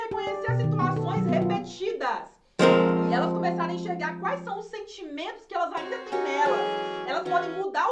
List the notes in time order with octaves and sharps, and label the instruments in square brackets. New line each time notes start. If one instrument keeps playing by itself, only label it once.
[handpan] G4
D5
B2
D#3
B3
A4
F#3
B3
F4
[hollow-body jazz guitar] F3 G#3 C4 A#4
[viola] C4 F#4 [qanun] C#5
[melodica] C#4 [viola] D#4 [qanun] F#4 G4 C#5
[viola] E3 G#4 [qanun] F#3 G#3 A4
[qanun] E3 F#4 A#5 [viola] C#4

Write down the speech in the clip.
reconhecer as situações repetidas, e elas começarem a enxergar quais são os sentimentos que elas ainda têm nelas. Elas podem mudar